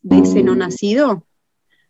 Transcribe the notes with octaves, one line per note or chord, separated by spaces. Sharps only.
F#2
B2